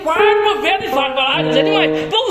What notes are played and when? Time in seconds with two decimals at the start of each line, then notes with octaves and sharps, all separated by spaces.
0.16 G#4 A4
0.93 C4
1.35 D#3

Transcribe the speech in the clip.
quarto profeta e fala. Fala, ah, Deus, é demais. Põe